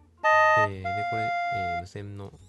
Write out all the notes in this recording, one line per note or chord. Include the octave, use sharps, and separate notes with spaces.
D#5 A5
F5